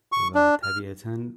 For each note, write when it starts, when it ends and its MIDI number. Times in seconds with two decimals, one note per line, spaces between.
0.12 0.28 85
0.35 0.55 62
0.63 0.78 89